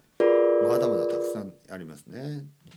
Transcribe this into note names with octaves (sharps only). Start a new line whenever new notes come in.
F4 F#4 G#4 A#4 B4 D5